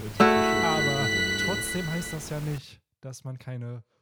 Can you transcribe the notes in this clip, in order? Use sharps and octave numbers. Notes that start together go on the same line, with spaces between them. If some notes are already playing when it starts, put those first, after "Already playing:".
A3 E4 F#4 F#6 B6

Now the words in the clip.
Der typische Aber JD-Monolog. trotzdem heißt das ja nicht, dass man keine